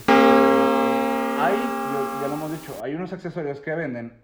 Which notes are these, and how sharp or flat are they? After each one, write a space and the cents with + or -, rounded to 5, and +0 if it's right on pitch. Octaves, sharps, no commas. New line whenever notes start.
A#3 +0 C#4 -45 G4 +45